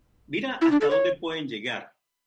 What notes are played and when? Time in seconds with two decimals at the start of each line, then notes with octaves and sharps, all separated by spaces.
0.61 E4
0.71 D4
0.81 A4
0.91 C#5